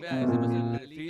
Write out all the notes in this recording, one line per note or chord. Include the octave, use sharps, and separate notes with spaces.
C3
B2
A#2